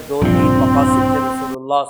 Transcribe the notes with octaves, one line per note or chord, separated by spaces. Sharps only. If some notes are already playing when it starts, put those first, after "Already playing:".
A#1 G2 C3 F3 C4 D4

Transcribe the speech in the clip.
دو تین مقاصد تھے رسول اللہ